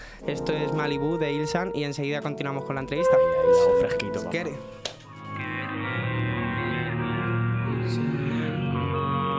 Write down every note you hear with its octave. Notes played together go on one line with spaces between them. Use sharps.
D3 F3 G#3 C4 A#4
A2 F#3 A3
B4
C5
B4
A2 F3 A3 C4 B4
C5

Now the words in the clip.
Esto es Malibu de Ilsan y enseguida continuamos con la entrevista. Ahí, ahí, hago fresquito, papá. ¿Quiere?